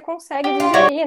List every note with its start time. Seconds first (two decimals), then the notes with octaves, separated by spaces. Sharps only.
0.44 G4
0.60 F4
0.74 G3 F#4 C#5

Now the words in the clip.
consegue digerir,